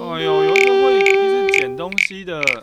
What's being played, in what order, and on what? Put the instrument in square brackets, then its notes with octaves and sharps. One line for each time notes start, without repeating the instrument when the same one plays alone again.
[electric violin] G4